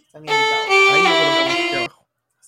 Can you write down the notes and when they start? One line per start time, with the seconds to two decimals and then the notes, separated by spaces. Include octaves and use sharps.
0.28 A4
0.69 G4
1.07 E4
1.48 F4